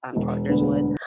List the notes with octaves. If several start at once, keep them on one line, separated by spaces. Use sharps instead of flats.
E1
D2 D3 B3